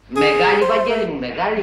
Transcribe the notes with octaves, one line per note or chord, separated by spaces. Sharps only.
G#4
C5
A3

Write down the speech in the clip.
Μεγάλη, Βαγγέλη μου, μεγάλη.